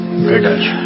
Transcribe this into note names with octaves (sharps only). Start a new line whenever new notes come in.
G#4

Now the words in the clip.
Verdade.